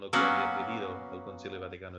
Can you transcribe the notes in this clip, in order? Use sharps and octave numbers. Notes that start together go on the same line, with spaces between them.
F#3 A#3 B3 C#4 F#4